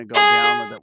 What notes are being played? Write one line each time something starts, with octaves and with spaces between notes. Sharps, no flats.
G#4